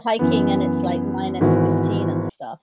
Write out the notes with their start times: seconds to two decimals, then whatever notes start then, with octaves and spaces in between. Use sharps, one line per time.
0.19 F#2 E3 B3
1.41 G#1 G#2 E3 B3 F#4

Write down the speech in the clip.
hiking, and it's like minus fifteen and stuff,